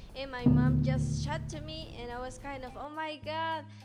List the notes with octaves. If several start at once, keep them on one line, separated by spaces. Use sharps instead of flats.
D#1 D2 B3